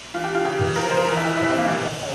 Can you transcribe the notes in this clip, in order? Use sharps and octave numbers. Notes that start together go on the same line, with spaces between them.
E2 F4
G4
F4
C#3 G4
F3 A#4
C5
A#4
E2
E4
C2 E4
C4
A#3
A#2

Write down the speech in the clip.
Deus quer revelar para nós a